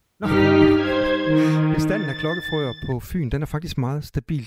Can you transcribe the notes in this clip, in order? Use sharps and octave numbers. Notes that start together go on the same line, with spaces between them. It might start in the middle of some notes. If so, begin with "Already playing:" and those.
G2 D#4 G4 F6 B6
C5 G#6
D#3
A6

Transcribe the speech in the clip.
Nå. Fordi bestanden af klokkefrøer på Fyn, den er faktisk meget stabil.